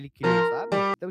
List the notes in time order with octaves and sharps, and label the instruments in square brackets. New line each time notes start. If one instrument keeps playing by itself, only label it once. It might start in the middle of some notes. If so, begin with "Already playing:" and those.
[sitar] F3 [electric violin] A#4
[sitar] G3